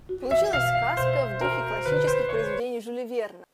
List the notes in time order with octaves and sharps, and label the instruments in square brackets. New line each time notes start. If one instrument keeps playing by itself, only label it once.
[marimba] F#4
[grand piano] E5
[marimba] B2 [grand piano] F5
[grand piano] F5
[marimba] B2 [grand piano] C5
[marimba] F#4 [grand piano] A#4
[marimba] D3 [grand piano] B4
[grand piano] C5
[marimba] D3 [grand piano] C#5